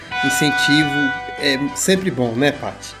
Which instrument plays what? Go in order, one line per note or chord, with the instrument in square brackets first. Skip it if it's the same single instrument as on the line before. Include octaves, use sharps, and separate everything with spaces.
[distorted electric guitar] B4 [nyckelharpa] F#5